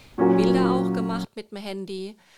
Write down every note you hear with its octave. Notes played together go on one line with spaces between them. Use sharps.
A#2 F#3 C#4 F#4 A#4